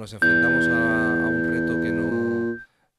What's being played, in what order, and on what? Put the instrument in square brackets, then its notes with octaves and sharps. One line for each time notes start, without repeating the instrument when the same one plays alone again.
[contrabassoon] E2 [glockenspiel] G6
[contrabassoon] A#2